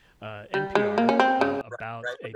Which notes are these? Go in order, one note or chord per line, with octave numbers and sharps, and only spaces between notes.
G3
G#3
A#3
C#4
C4
C#3